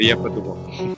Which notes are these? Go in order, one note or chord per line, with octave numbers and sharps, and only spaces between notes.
F1 F2 C#3 F#3 A#3
F#3